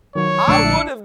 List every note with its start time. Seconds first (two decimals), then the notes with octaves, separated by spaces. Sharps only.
0.16 D#3 F#3 C#5
0.48 A#1 A#2 D3 G#3 A3 D4 E6 C#7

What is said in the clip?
I would have